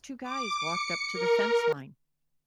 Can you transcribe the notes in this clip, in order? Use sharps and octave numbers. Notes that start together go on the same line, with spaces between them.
D6
C#7
A#4